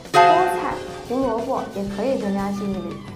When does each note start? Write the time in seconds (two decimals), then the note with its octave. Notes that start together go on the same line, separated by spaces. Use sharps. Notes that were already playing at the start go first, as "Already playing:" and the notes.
0.14 F#4 G#4 C5 F5 A5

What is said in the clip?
菠菜、胡萝卜也可以增加记忆力，